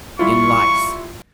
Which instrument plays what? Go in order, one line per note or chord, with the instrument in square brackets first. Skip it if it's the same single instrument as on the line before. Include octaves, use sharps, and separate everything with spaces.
[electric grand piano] G3 E4 F4 [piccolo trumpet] C#6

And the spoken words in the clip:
in life